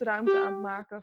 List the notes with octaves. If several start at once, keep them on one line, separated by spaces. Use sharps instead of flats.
G4